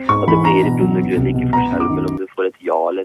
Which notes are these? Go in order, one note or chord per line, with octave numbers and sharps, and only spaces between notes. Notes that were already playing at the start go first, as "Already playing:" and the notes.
Already playing: C4
G#2 C#6
E3 B5
D4 A#5
B2
F#3
B3
C2
B2
B3 A#5
F#2
D6
D#3